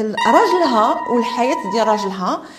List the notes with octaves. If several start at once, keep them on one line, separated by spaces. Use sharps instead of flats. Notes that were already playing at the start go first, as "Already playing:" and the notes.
A#5 B5